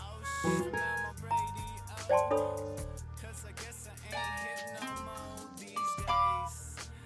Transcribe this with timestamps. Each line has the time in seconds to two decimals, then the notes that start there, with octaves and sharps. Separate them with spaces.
0.23 C#5
0.44 E3 F#3 B4
0.59 F4
0.73 A#4 G#5
1.31 A#5
2.09 C5 D5 G5 A5 C6
2.31 D4 A4 C#5 B5 D#6
4.12 D5 G#5 A#5
4.82 C4
5.76 D5
6.07 F5 B5 D6 F6